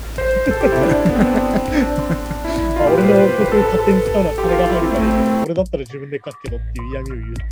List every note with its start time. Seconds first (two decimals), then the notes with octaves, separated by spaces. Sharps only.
0.18 C5
0.51 A4
0.61 G4
0.72 E4
0.83 D4
1.09 B3
1.16 C4
1.80 D4
2.44 E4
2.76 F4
2.87 G4
2.98 B4
3.04 C5
3.08 B4
3.41 B4
3.52 A4
3.62 A4
3.74 A4
4.38 G4
4.49 F4
4.59 F4
4.70 E4
4.81 C4
4.91 A3
5.02 C4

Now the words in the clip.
つって。ま あ、俺の曲勝手に使うのは金が入るからいいけど、俺だったら自分で書くけどっていう嫌味を言うっ